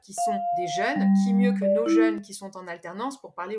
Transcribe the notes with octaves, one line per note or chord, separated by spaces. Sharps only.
F5
G3
D5
E4